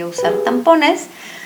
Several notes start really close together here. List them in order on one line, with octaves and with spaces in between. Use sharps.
B4 G4 G#4